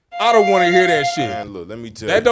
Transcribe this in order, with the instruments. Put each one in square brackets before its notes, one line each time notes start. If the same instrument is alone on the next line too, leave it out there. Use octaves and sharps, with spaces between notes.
[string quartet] F5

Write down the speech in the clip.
I don't want to hear that shit. Man, look, let me tell you that you.